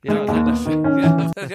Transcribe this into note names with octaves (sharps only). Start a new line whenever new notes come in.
G#3
D#2
B3
D#3
C#4
E3